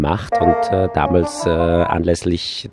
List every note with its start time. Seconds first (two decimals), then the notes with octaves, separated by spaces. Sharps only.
0.32 A#3
0.40 A3
0.47 A#3
1.04 C#4
1.22 D4
1.39 E4
1.58 F4
1.76 E4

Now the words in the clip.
Macht. Und äh, damals äh, anlässlich